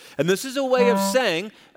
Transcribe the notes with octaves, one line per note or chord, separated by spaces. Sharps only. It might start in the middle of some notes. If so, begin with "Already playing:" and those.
G3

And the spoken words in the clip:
And this is a way of saying,